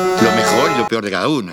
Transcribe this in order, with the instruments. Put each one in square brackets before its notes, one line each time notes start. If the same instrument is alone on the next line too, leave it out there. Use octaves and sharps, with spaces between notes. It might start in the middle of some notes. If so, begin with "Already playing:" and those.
Already playing: [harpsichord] F#3
A3
G#3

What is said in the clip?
lo mejor y lo peor de cada uno.